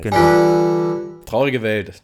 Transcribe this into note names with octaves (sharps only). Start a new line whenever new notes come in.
D3 E3 G3 F4 G#5